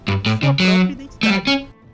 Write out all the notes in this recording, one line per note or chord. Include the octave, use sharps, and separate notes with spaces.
G2
A2
C#3
F#3
A3
G3
C#4